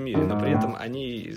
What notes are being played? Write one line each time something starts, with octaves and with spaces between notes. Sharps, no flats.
F#2 D#3
G#2
G#2 D3
A2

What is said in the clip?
мире, но при этом они